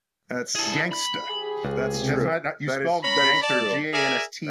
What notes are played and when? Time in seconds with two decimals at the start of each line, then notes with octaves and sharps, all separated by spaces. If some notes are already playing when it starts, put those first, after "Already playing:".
0.55 A3 D4 E4 G#4 A4
0.92 B5
1.31 F3 G4 G#4
1.65 C#2
1.97 C3
3.03 C#4 A#5 B5
3.42 D5 A5
3.93 G#4 A#4 D5 E5 G#5